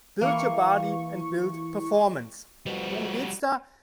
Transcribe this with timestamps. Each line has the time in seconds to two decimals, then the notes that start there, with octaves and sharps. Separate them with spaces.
0.21 E3 A#3 C#6
2.66 F2 B2 G3 F#4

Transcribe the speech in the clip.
Build Your Body and Build Performance. Worum geht es da?